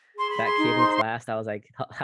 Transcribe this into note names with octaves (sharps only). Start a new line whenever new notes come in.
G#4 C6
B5
G#4
C6
D#4
C5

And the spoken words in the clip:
that kid in class that was like